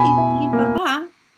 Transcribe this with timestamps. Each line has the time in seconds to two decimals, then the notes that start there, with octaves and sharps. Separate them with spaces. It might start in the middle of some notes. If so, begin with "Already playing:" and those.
Already playing: B2 G#5 B5
0.18 E4
0.53 A#3